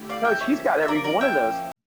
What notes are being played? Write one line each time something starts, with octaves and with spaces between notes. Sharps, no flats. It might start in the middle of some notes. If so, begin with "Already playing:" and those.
Already playing: D3 A3 E4 G4
D5 F5
F3 A#3 C#4 E5 G5
C#5 E5
E5
A#4 D5
A#4 D5
E5 G5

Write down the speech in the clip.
Coach, he's got every one of those.